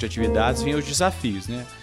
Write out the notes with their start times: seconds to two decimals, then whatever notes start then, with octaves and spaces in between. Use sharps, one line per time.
0.17 D2 C3 A#3
0.51 A#3